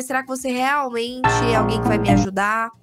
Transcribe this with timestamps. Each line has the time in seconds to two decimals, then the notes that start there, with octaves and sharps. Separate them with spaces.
1.24 A#1 A5 E6 A6
1.54 G#3 C4 F4
1.85 A2 B3
2.08 G#1 G2 A#2 F5